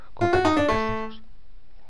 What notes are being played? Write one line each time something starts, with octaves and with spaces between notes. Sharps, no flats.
F4
F#4
D#4
D4
A3